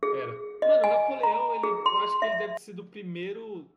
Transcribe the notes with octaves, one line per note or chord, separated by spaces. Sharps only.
G#4
D#5
G#5
A#5
G#4
C6
E5